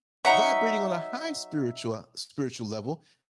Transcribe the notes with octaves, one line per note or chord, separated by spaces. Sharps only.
F#3 D#4 E5 F#5 A#5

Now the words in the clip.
vibrating on a high spiritual spiritual level,